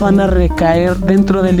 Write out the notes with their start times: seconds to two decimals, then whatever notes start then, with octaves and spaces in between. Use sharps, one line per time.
0.05 F3
0.29 C2
0.50 D#4
0.73 G2
1.02 G3